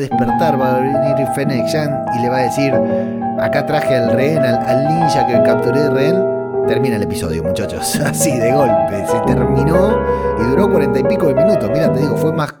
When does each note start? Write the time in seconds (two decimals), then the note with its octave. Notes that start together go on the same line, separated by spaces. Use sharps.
0.11 B2 A#3 G5
0.28 G#5
0.44 G5
0.60 G#5
0.87 G5
0.94 E5
1.05 E5
1.09 D#5
1.26 G5
1.42 G#2 E3 A#3
1.58 E5
1.75 D#5
1.87 E5
1.92 G5
2.07 G#5
2.24 G5
2.34 G#5
2.40 G5
2.57 E5
2.73 A#2 G3 A#3 C#5
2.90 C#5
3.21 G5
3.37 E5
3.55 D#5
3.70 G5
3.87 E5
4.04 A#2 G#3 B3 C#5
4.19 D#5
4.36 E5
4.53 G5
4.63 G5
4.68 E5
4.85 G5
4.96 G5
5.01 G#5
5.17 G5
5.33 B2 G#3 B3 E5
5.50 A#4
5.66 A#4
5.83 G4
5.98 G4
6.54 G4
6.64 B2 A#3 G#4
7.30 A#4
7.45 C#5
7.62 D#5
7.79 G5
7.94 G#2 D#3 A#3
8.20 C#5
8.30 D#5
8.40 E5
8.50 G5
8.59 G#5
8.68 E5
8.76 G5
8.92 D#5
9.08 B4
9.25 C#2 C#3 G3 B3
9.41 G#4
9.57 A#4
9.74 C#5
9.89 B4
10.07 B4
10.23 B4
10.39 A#4
10.56 B2 G3 A#3 A#4
10.72 G#4
11.05 C#5
11.21 C#5
11.37 E5
11.53 D#5
11.69 C#5
11.85 G#2 D#3 G3 B3 B4
12.01 A#4
12.18 B4